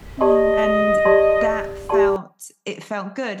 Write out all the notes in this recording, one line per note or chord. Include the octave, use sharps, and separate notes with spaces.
G4 D5 D#5 A5 C6
G4 D5 A5 C6
G4 D5 A5 C6